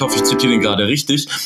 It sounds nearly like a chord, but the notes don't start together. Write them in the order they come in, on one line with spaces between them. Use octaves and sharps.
D4 E4 G4 B3